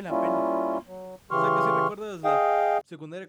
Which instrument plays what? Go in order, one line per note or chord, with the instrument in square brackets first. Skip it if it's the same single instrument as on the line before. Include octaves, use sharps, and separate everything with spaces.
[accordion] G3 A#3 C#4 E4 F4
F#3
C#3 E3 G4 C6 C#6 F6
G#4 D#5 F5 G5